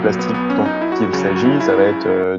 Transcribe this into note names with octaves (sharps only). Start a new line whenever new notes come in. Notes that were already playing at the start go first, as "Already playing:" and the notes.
Already playing: B1 A#2 F#3
B3
B3
C#4
D#4
E4
F#4
F#4
C#2 C#3 F#3
F#4
E4
E4